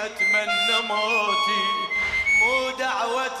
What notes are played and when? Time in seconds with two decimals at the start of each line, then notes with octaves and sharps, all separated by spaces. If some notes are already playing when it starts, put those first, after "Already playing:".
0.19 C7
0.46 F5
0.92 C6
1.08 D#7
1.27 C#6
1.90 C7
2.12 C7
2.25 C#7